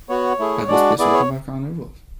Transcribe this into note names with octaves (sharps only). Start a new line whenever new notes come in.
B3 F#4 C#5
A3 E4 G#4
G#3 D4 F#4 D5
B3 E4 G#4 D5
C#5